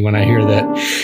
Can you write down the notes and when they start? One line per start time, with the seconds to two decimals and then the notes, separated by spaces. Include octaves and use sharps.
0.13 E2 C3 A#3 C#4 D4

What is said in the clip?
when I hear that.